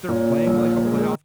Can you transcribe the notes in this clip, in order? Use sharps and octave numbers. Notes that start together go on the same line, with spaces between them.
A#2 C#5
A#1
G#3 A#4